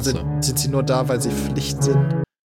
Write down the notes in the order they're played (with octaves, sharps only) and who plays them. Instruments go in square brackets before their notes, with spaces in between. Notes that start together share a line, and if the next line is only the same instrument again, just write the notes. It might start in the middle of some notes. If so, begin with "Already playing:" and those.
Already playing: [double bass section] D2 C#3
D3
D3
C#3
C#2
C#3 E3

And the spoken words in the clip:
so. sind, sind sie nur da, weil sie Pflicht sind?